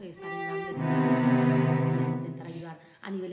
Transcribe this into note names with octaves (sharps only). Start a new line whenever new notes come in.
G4
C3 D#3 B3